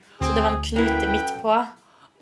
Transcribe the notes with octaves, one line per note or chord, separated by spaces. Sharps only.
D2 C4 G#4
F#2 A#3 E4 A4 B4 G5